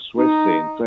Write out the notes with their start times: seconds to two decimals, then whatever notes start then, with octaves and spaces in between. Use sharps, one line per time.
0.17 D#4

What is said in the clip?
sua essenza